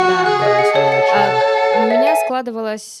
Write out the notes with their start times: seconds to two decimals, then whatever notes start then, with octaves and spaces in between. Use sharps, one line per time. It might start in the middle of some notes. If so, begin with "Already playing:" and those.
Already playing: F#4 F#5
0.10 C#6
0.26 G#4 F#6
0.42 D#5
0.59 F#5
0.75 A4 C#5
0.92 F#5
1.08 C#6
1.25 F#6
1.41 C#5
1.57 F#5
1.74 B4
1.91 E5
2.07 G#5